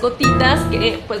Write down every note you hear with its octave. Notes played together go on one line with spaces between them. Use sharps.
E1 F2 A#2 E3 E4 D#6 A#6 E7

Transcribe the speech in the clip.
gotitas que pues